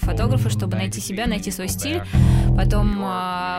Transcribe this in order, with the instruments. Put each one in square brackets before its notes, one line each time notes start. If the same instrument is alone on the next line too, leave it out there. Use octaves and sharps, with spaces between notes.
[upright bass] G#1
G#2 B2
F#3
F#2
E1 C2